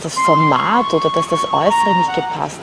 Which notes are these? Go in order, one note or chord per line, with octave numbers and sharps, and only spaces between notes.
C6
C#6
C#6
A#5
F#5